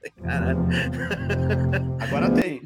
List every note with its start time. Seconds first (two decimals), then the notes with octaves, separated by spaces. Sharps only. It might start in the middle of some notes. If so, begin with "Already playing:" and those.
0.21 F1 E2 C3 F3
1.15 F1 F2 C3
2.08 D2 D3 F3 G#3 B3